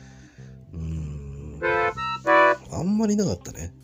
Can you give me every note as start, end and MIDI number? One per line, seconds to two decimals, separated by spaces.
1.62 1.89 65
1.62 1.89 69
1.62 1.89 71
1.62 1.89 72
1.97 2.15 82
1.97 2.15 88
2.26 2.52 64
2.26 2.52 66
2.26 2.52 71
2.26 2.52 74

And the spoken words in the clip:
うん。あんまりなかったね。